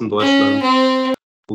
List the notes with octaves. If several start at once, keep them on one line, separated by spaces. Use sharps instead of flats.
C#4
C4